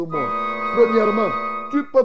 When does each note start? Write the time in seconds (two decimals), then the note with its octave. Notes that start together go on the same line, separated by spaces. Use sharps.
0.12 E2 A#2 A3 B5 C#6 D#6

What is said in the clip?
monde. Premièrement, tu peux